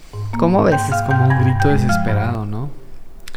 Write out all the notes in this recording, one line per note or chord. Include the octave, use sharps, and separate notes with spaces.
G#2
A#3
G#2
G#2 G5 G6
G#2 F5 F6
G#2 G5 G6
G2 G#5 G#6
G2
G5 G6
G#3
F3 F5 F6
G2